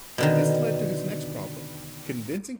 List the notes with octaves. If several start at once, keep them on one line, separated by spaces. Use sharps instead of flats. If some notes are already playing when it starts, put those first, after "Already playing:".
B2 D3 D#3